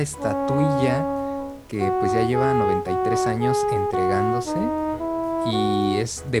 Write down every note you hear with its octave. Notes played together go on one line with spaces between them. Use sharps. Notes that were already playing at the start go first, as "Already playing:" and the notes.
C#4
F#4
G#4
F#4
G#4
F#4
D#4
E4
F#4